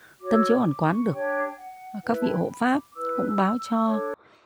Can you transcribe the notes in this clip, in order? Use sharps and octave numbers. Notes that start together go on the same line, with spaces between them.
F#4 C#5 D6
E6
D6
D6
C#6
D4 G4 C#5 G5
F#5
E4 B4
A5
G5
B5
D6
E4 B4 E6
E6
E6
E6
D4 A4 C#5 D6